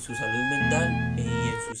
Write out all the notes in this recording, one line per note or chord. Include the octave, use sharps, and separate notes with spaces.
G#5
E2 B2 A3
A#4